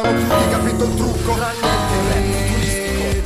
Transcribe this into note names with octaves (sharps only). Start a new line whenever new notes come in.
A#2 C#4 F5
D2 A2 F3 F#3 D#5 B5
G1 G#2 G#3 B3 G4